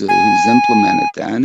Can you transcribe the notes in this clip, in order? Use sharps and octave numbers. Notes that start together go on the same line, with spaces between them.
G#5